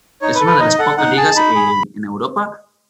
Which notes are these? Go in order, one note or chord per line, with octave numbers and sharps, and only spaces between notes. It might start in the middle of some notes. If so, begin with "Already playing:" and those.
D#4 C#5
B4
A4
B4
D#4 D#5
A4 F#5
D#4 F#5
G#4 A5
D#4 B5
G#4